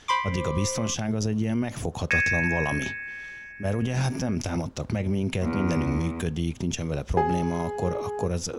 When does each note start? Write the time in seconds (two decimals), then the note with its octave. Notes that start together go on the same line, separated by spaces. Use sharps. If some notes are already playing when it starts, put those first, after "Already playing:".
0.08 C5 B5 C6 D6
2.11 G#6 A#6 C#7 D#7 E7
5.41 E2
7.17 G#4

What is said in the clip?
addig a biztonság az egy ilyen megfoghatatlan valami mert ugye hát nem támadtak meg minket, mindenünk működik, nincsen vele probléma, akkor, akkor ez,